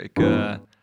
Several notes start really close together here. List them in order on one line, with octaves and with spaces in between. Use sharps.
G2 E3 B3